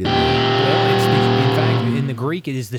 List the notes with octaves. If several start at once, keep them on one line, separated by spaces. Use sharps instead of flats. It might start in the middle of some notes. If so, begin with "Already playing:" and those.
A#2 G4